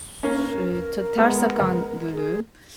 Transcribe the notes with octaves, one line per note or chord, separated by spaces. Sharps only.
A#3 C#4 A#4
B4
A#4
G#3 B3
G#4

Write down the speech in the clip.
e, Tersakan Gölü,